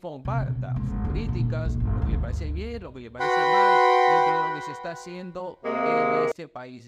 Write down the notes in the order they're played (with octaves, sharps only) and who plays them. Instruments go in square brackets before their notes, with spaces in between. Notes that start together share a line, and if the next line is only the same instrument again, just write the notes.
[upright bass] C3
B2
G#1
D3
A#2
E3
A#1
G1
D2
[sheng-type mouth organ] F#4 B4 F#5 G5 B5 C6
[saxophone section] C3 G#3 A#3